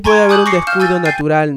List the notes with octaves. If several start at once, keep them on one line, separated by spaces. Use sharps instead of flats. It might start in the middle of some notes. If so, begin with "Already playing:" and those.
G#5 A#5 C6 C#6 G#6 D7
G#5 D6 D#6 F#6 G6 F#7
C#6 D6 A#6 C7 C#7
F5 F6 G6 E7
G#5 E6 G6 A6
G5 G6 A6 C7 D#7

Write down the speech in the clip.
puede haber un descuido natural,